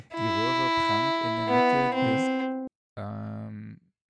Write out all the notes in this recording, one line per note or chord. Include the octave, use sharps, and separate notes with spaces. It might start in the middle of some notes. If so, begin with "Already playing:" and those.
E4
B3
C4